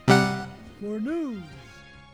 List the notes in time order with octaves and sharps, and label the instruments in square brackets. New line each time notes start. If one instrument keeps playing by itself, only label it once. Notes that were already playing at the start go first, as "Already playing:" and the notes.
[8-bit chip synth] C3 G3 F#5